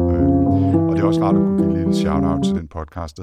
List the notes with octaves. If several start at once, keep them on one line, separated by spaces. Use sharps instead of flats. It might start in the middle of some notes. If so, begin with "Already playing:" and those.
Already playing: F2
C#3
G2
E3
E3
G3
E3
G3
C#3
G3